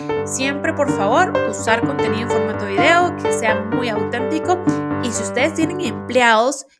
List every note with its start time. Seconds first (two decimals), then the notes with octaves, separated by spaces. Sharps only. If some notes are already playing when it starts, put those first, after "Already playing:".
Already playing: D3
0.09 A4
0.16 G2
0.41 G3
0.65 G2
0.88 D3 A#4
1.12 G2
1.35 G3 C5
1.59 G2
1.67 A#4
1.83 D3
1.99 A4
2.07 G2
2.30 G3 A4
2.53 G2
2.77 D3 F4
3.01 G2
3.25 G3 A4
3.48 G2 C5
3.72 D3 A#4
3.95 G2 A4
4.19 G3 A4
4.43 G2
4.67 D3
4.90 G2
5.15 G3
5.38 G2
5.62 D3
5.85 G2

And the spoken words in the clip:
Siempre, por favor, usar contenido en formato video que sea muy auténtico y si ustedes tienen empleados